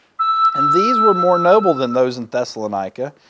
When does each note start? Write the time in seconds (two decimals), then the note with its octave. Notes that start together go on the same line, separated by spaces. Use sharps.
0.19 E6
0.53 E6